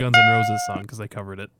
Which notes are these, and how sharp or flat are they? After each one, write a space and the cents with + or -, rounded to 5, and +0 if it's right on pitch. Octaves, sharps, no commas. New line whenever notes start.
F5 +40